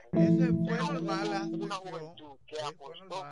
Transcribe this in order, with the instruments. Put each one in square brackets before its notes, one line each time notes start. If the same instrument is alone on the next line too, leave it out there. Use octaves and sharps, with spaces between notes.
[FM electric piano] E3 F3 A3 E4